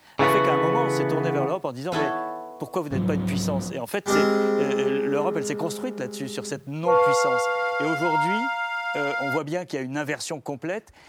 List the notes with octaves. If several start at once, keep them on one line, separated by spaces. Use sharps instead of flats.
C#3 E3 A3 B3 F#4
B3 E4 A4 C#5
C2 G#2 F3 F#3
G3 G#3 C4 D4 A#4
B4 F5 A5 C#6
A#5